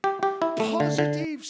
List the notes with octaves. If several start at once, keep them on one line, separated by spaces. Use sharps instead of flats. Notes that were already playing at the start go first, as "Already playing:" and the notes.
G4
G4
E4
A3
D3
D3